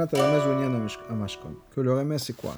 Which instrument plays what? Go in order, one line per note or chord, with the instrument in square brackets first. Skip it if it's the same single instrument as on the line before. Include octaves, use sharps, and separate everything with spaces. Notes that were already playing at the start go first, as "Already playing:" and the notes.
[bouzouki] E4 F#4 D5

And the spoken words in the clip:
Que le remez c'est quoi?